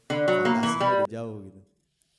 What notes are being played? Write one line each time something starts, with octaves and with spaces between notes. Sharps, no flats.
D3
F#3
A#3
E3
G3